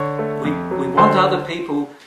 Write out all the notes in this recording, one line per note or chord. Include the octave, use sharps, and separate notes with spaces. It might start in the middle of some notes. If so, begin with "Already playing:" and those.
Already playing: D3 C#5 C#6
A3
F2
F#3
D3 C5 C6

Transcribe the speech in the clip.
We, we want other people